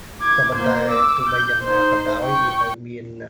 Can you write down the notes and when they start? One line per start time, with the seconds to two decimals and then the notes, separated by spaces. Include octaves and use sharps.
0.21 D6 G#6
0.55 A#3 C5
0.89 D6 E6
1.29 G6
1.63 D#4 C5
2.23 G5 C#6